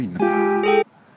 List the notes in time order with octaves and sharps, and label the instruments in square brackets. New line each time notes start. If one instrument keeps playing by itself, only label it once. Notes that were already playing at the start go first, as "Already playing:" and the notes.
[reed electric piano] G#3 F4 [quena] G4 [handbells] G#5
[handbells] G#4 A4 G5